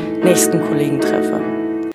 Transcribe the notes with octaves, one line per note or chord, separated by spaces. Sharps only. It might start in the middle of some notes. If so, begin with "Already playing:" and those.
Already playing: E3 A3 D#4
A3 D#4 F#4
E3
A3 D#4 F#4
E3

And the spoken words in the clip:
nächsten Kollegen treffe.